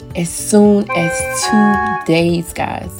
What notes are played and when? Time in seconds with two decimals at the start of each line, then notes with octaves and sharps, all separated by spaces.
0.89 C5 G5
1.42 F#4 G#5